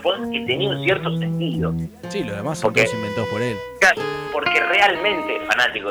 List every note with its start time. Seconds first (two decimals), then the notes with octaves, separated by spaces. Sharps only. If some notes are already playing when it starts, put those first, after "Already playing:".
0.16 A#3
0.51 C#3
0.96 E3
1.55 E2
2.03 F3
2.84 B4
3.97 D3 G#4 A4
4.46 F4
4.95 D#4